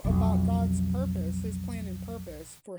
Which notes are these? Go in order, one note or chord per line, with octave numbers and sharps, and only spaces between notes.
B1 F2